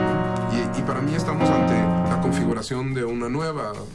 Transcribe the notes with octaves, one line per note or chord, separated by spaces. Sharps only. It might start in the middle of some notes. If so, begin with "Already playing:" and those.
Already playing: A#2 F#3 D#4 F#4
A#2
A#2
A#2
A#2
A#2
F#3
F2 C4 D#4
F3
F2
F3
C#3